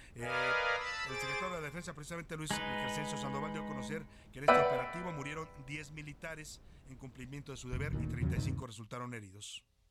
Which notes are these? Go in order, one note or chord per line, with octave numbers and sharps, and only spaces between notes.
A#4 B4 D5 D#5 F5 G#5
A5 B5 E6
G#4 C5 D6 A6
G#3 D#4 B4
B4 D5 E5 F#5 G5 B5
F1
D2 A#2 D#3
E2 A#2 C#3 F#3
D2 G2 C3 D#3